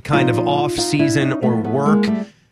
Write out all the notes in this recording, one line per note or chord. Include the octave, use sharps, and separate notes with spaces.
A#2 F3 D#4 F4
D#4 F4
D4 E4
C#4 D#4
A2 F3 A3 B3
A3 B3
G#3 A#3
G3 A3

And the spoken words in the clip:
kind of off season or work